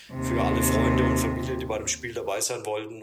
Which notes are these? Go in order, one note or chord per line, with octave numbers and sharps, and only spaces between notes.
D#2 C3